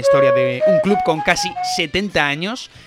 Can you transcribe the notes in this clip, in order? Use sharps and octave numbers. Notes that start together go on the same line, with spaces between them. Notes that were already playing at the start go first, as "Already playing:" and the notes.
C#5
D#5
F#5
G#5
G#5
F#5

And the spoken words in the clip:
historia de un club con casi 70 años